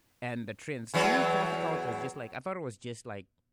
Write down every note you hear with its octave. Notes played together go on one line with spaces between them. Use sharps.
E2 E3 F#3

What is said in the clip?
And the trends. To me, coffee culture was just like I thought it was just like